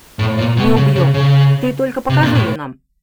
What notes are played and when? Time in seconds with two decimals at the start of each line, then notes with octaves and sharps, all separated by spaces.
0.19 A2
0.38 A#2
0.57 B2
0.76 C#3
0.96 C#3
1.14 C#3
2.10 C3
2.23 A#2
2.35 A2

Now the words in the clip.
«Не убьем. Ты только покажи ее нам.